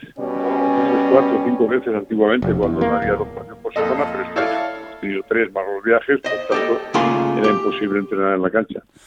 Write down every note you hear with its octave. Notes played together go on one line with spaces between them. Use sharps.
B2 G3 C#4
F1
E2
A#3
D1
F2 A#2 A4 D#5
E4 A4 C#5 D5 F5
C5 D#5
G4 A4 D#5
C#3 A3 A#3 F4 G#4 C6
G4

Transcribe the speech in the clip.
dos, tres, cuatro, cinco veces antiguamente cuando no había dos partidos por semana, pero este año hemos tenido tres más los viajes, por tanto era imposible entrenar en la cancha.